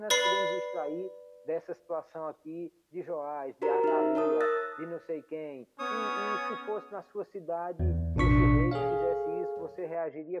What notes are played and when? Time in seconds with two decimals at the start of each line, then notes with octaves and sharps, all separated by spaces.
0.10 B4 D5 B5 C7
3.62 F#4 G4 A#4 C5 A#5
3.84 D#4 E5
4.15 A#4 C#5 A5 D#6
4.41 D#6 E6 F#6 A6 A#6
5.79 B3 C#4 C#5 D#6
7.79 E2
8.16 A1 B2 D4 C#6 B6
8.71 G#4 A4 C#5 F5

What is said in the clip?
nós podemos extrair dessa situação aqui de Joás, de Atalia, de não sei quem? E, e se fosse na sua cidade esse rei que fizesse isso, você reagiria